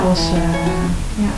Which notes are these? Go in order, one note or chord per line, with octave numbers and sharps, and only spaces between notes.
E3
E3
C#5
F#4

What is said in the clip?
alles. eh,